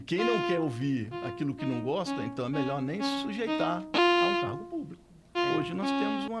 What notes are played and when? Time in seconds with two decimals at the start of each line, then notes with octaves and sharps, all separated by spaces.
0.18 F4
1.12 F4
1.59 D#4
2.07 C#4
2.53 C#4
3.00 C#4
3.48 D#4
3.94 F4
5.35 F4
5.82 C#4